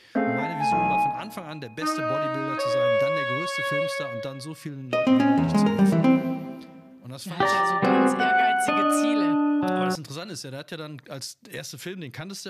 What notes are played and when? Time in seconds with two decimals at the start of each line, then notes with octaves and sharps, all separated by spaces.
0.15 A3 C4 G#4 F5
0.38 A5
0.60 G#5
0.72 B1
1.82 D#4
2.58 C#5
4.93 D#5
5.07 C4
5.20 C#4
5.38 E2
5.54 G#3
5.66 A#4
5.79 G3
5.92 E3
6.04 C4
7.40 G4 D5 A#5
7.82 G3 B3 C4 F#4 G#4
8.20 F#5
8.68 D4 D#5
9.63 F#3